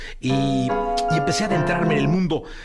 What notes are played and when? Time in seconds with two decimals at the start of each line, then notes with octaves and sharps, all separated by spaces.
0.29 G2
0.68 B3 C#4 G#4 C#5 F5 B5
1.08 D4 F6
1.49 D2 C#3 F3 C4 A4 G5
1.78 G#3 F#4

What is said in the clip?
y y empecé a adentrarme en el mundo